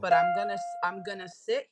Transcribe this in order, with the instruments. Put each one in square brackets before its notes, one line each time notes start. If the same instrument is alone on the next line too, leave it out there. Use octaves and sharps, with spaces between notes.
[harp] F5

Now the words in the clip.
but I'm going to I'm going to sit